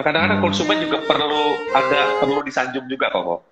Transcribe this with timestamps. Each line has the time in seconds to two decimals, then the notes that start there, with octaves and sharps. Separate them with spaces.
0.18 G2
0.64 D#4
1.02 A#4
1.31 A#4
1.69 G4 C5
2.01 G#4